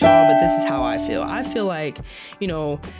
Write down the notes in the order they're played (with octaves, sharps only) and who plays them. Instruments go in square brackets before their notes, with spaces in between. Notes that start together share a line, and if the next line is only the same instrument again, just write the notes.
[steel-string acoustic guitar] D4 E5 G5